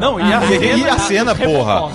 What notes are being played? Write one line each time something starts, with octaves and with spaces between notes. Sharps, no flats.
G#3
F4
B4
C#4
E4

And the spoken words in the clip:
Não, e a Ah, E, cena, e a cena, dos porra?